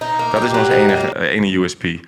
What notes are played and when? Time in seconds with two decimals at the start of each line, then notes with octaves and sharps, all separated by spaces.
0.01 D#4
0.19 A#3
0.37 G4
0.54 F#3
0.71 D#4
0.89 A#3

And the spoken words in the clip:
Dat is ons enige, ene USP.